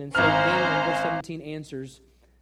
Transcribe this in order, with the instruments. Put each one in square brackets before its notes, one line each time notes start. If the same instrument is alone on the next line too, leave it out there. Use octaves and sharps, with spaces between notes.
[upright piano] G#1 F6 [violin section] C#4 C5 A#5